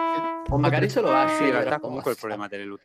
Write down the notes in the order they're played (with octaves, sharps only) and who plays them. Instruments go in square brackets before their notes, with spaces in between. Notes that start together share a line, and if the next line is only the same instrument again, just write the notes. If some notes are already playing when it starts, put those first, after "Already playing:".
Already playing: [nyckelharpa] E4
[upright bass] C3
[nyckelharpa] D#4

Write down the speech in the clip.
che o magari se lo va a sì, in realtà comunque il problema delle loot